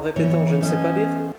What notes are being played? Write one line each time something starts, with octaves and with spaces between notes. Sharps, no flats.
E3 B3 C#5
A3 B3 C#4 C5 D#5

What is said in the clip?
répétant je ne sais pas lire.